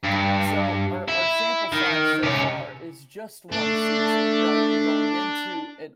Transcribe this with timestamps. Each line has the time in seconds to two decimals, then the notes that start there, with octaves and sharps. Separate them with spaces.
0.04 G2
1.08 E4
1.72 D#3
2.23 C3 C#4
3.52 A3 D4